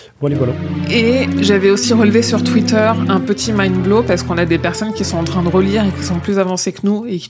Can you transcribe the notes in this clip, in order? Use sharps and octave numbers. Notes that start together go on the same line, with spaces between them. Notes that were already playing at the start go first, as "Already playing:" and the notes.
F#2 D3 F3 D#4
D4
C#4
B3
G#2 F3 A#3
B3
C4
E2 B2 C#4
G4
A4
F2 C#3 F3 E4
D4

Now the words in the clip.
Voilà, voilà. Et j'avais aussi relevé sur Twitter un petit mind blow parce qu'on a des personnes qui sont en train de relire et qui sont plus avancées que nous et qui